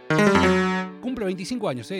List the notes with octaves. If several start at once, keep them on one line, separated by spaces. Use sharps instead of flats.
D#3
G#3
G3
F2
F#3